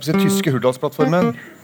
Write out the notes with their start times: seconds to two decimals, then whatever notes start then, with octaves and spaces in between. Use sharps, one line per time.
0.14 G3
1.00 C4
1.22 A#3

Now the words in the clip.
tyske Hurdalsplattformen